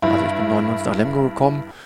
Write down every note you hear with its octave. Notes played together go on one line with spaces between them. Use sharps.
G2 E4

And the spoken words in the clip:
Also ich bin 99 nach Lemgo gekommen,